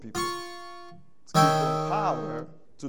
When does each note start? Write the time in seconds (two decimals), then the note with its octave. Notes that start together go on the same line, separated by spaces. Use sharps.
0.15 F4 C#6
1.35 D#3 C#5 E5 G5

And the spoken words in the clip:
people to give them power to